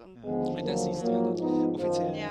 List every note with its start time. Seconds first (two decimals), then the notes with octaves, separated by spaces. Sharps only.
0.24 D#2 D3 F3 G#3 B3
0.62 F#3 A#3
1.01 G#2 F3 F#3 A#3
1.40 B3 D#4
1.79 F#2 D#3 F3